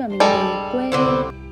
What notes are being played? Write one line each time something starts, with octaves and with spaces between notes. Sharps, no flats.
G3 G#3 A4
D3 C4 E4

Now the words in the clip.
mà mình về quê